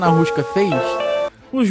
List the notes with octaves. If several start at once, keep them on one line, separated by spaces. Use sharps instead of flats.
C#4 A#4 G#5
F3 A3 E5
D5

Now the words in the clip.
na Rusca, fez, os